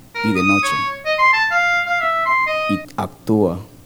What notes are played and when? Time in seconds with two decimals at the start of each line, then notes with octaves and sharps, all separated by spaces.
0.15 A#4
0.36 D#6
0.63 C#5
1.05 D#5
1.19 C6
1.33 A5
1.51 F5
1.86 F5
2.00 E5
2.26 C6
2.47 D#5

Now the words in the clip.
y de noche. Y actúa.